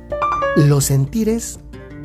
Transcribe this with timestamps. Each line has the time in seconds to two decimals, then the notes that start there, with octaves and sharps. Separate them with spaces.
0.12 D5
0.22 D6
0.32 D6
0.42 C#5